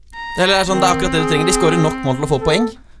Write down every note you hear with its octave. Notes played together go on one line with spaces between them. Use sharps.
A#5
D#3 C4
G#4
A4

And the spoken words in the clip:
Det er, sånn, det er akkurat det du trenger. De scorer nok mål til å få poeng,